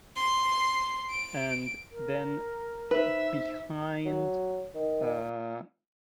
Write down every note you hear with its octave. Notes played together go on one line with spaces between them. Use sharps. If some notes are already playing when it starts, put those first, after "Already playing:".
C6
D7
A#4
D#4 B4 C5 E5
F#3
D#3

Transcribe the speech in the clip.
and then behind uh,